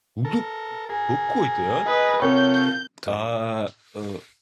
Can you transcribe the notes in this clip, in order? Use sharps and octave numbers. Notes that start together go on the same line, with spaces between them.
A4 A#4
G#4 A#4
B4 D#5
C3 C4 F4 A4 A#4 C#5 G5 G6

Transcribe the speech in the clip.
какой ты, а? а э,